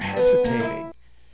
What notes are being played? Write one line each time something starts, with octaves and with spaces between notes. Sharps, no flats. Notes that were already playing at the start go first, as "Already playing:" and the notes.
G2
B3
A#3
E4